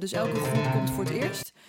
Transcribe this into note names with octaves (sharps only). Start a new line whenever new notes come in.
F3
D#3
D3
C3
D3
C3
D#3
G3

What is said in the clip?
Dus elke groep komt voor het eerst.